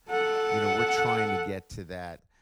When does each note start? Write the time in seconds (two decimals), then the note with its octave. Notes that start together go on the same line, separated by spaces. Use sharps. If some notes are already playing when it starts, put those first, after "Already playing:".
0.11 A4 F#5